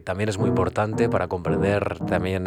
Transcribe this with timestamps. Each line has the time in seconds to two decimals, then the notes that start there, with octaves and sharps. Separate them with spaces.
0.39 B1 B2 A#3 E4
0.92 E2 B2 A#3
1.46 E1 D#2 D#3 G3 B3
2.00 A#1 G#2 D#3